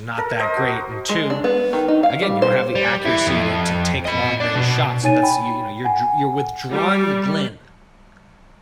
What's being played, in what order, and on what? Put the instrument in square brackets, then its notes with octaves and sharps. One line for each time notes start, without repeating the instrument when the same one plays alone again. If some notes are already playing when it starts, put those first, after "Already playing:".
[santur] A4 A#4
C5 D#5
F#4
[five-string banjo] G#3
D4
B3
D#3
D#4
F5
G3
C5
[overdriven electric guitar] G3
E3 E4
F2
D#5 B5
D4 D5
B2
[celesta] D#4 C#5 G#5 A6 D#7
G5 B5
F#5 G#5
[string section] G3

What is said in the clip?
not that great, and two, again, you don't have the accuracy to, to take long range shots. So that's you, you know you're you're withdrawing the glint